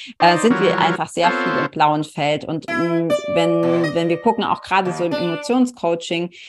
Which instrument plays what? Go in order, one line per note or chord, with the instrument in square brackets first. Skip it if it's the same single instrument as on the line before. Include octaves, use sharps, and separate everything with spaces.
[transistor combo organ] D#4 C5 D5
E3 F3 G3 F#4 A#4 C#5
B3 C4 F4 A4 C5 C#5
[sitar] E4
D5
B2
D#5
D#2
D4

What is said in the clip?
äh, sind wir einfach sehr viel im blauen Feld. Und mh, mm, wenn, wenn wir gucken, auch gerade so im Emotionscoaching,